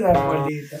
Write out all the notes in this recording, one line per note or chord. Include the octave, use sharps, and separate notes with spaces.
A#2
C#3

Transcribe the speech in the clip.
La bolita.